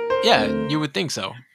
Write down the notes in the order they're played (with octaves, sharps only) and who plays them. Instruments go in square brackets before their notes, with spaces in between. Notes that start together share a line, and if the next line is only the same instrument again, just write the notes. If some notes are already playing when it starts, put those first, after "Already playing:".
Already playing: [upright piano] A#4
C5
[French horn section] D2 D3 A3 C4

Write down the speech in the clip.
yeah. You would think so.